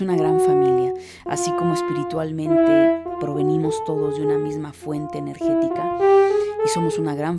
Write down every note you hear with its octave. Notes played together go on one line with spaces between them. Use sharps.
F#4
F4
E4
F4
F#4
A4
G#4
G#4
F4
E4
F4
G4
G#4
A4
G#4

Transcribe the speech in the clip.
una gran familia, así como espiritualmente provenimos todos de una misma fuente energética y somos una gran